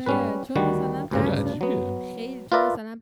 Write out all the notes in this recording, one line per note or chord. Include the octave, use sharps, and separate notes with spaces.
G3 C#4 B4
D2 D#3 G3 F#4
D2 G2 C#3
F#3 B3
F4 A#4 B4 D5 E5 A#5